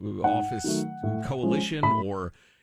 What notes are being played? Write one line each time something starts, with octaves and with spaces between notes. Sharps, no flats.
G#2 F#5
D#3 F#3 A3
A2
F3 G#3 C#4
A2 B5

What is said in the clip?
office coalition or